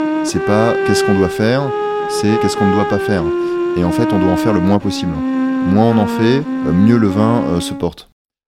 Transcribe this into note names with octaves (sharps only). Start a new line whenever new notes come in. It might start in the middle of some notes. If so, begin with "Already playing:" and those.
Already playing: D#4
G4
G#4
G#4
G#4
G4
F4
D#4
C#4
C4
A#3
C4
C#4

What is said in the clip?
c'est pas qu'est-ce qu'on doit faire, c'est qu'est-ce qu'on ne doit pas faire. Et en fait, on doit en faire le moins possible. Moins on en fait, euh, mieux le vin se porte.